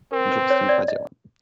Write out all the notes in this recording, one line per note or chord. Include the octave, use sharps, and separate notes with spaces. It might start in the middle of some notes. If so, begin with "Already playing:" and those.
C4 A#4
B4
C#5
D5
D#5